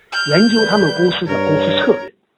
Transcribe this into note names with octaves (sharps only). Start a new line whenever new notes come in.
F6 G6
D#3 G3 B4
G2 A#4 C#5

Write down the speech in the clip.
研究他们公司的公司策略，